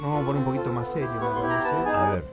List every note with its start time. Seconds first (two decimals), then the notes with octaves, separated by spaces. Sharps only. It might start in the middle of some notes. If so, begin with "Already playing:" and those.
Already playing: C#6
0.13 F4 A4
0.35 C4
0.56 F4 A4
0.78 B3
0.99 E4 G4
1.21 B3 C#6
1.35 C6
1.42 E4 G4
1.50 A#5
1.64 B3 A5
1.85 D#4 G#4 G#5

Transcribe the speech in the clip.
vamos a poner un poquito más serio, me parece. A ver,